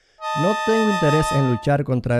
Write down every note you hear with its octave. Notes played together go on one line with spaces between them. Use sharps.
D#5 A5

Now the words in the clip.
No tengo interés en luchar contra